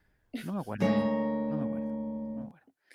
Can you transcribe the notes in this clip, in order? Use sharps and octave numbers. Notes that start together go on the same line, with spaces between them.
D2 G#3 A#4 C#5